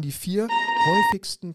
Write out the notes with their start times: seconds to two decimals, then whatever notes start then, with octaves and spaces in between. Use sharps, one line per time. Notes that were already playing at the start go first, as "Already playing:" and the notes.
0.49 A#5
0.77 A#5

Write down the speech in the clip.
die vier häufigsten